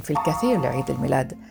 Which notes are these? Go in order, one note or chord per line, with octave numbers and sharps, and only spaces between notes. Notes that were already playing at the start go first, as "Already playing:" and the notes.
F5 A5 A#5 C#6 D#6